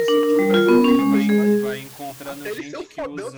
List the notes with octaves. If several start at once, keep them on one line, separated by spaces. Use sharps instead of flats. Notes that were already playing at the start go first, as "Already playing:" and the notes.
Already playing: A#4
D4
D4
G3
F4
B3
C#4
G#3
G#3
G#3 G#4